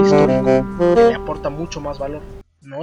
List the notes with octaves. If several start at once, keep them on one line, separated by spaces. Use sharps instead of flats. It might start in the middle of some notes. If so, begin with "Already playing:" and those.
Already playing: G3
D3
C3
C3
F3
A#3